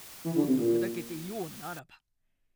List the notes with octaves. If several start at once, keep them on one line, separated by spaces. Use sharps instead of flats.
E3
D3
C3
A#2